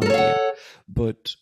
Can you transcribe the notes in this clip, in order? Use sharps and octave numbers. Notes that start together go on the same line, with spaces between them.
A4 A#4 C#5 F5 F#5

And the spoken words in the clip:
idea. But